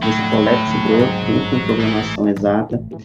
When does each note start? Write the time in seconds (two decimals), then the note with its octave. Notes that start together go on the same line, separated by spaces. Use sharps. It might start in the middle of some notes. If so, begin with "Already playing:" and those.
0.02 A2 F#3
0.47 A2
0.92 G#2
1.79 E3